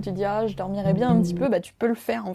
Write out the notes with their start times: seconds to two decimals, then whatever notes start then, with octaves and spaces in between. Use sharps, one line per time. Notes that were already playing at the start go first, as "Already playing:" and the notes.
Already playing: C#3
0.85 E3
1.09 F3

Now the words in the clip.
tu dis ah je dormirais bien un petit peu bah tu peux le faire en